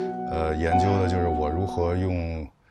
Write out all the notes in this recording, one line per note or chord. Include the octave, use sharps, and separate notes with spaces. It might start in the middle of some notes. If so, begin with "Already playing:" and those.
Already playing: B2 F#3 F#5
B2 F#3 F#5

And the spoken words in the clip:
呃，研究的就是我如何用